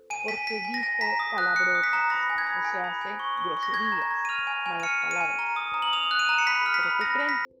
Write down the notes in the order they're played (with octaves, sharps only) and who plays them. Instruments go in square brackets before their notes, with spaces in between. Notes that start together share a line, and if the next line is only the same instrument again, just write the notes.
[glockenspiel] G#5 D#7
G#5 B6
G#5 B6
G#5
A#6
G#5
A#5 B6
D#6
F#6
F#6 C#7
D#6
B6
A#5
B5 A#6
G#5
G#6
B5
G#5
B5
G#5
C#6
C#6
C#6
A#6
C#6 G#6
A#5
G#6
A#5
D#7
F6 F7
G#5
G#5
D#7
F6 C#7
F6
D#7
G#5
A#5
D#6
A#5
F#7
D#6 F7
F#6
D#7
A#5
C#7
B5 B6
F6
B6
B5
B5 A#6
B5
B6